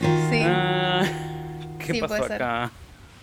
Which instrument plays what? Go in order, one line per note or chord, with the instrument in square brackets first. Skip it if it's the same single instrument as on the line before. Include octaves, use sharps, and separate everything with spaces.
[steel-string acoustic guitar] D#3 F4 F#4